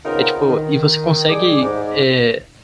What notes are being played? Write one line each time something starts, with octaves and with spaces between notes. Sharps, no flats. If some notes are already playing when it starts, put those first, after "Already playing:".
C#3 B3 C4 D#4 F4 A#4
D#3
G3 G#4 D6
G#2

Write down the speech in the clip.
É tipo, e você consegue é,